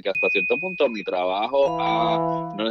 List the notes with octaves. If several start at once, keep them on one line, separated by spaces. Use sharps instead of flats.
D#7
E3 F5 B5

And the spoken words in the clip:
que hasta cierto punto mi trabajo a, no